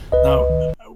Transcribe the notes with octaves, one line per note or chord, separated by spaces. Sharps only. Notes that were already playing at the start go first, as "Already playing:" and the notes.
C#2 B4 D#5
D#3